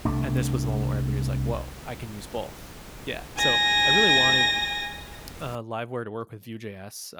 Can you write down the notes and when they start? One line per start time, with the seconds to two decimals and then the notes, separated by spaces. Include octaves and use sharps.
0.05 C2 C3 A3 D4
3.38 G#5 A#6